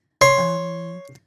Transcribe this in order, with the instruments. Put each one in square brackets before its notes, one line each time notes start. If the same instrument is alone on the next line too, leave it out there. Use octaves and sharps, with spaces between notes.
[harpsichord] C#5 [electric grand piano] C6 C7